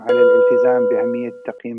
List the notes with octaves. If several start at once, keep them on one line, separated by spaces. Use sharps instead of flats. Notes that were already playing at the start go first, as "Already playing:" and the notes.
B4